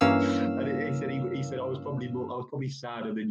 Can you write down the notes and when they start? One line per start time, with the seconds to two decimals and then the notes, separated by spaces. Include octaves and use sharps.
0.01 G2 E3 A#3 C#4 F5 E6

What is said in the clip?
and he said he, he said I was probably more I was probably sadder than